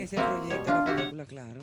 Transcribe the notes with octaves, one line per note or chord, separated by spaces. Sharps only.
A#3 C4 E4 F#4 B4
B2 G3 C#5
D4 F4
E4 F#4 G4
C#5 F#5